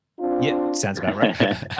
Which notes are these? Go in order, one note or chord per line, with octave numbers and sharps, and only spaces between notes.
C4 D4 F4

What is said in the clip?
Yeah, sounds about right.